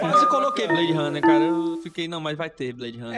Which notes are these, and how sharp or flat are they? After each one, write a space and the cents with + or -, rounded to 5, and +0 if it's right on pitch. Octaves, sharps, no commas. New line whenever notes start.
D#6 -35
E4 +40
E4 +10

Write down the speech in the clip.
quase coloquei Blade Runner, cara. Eu fiquei, não, mas vai ter Blade Runner.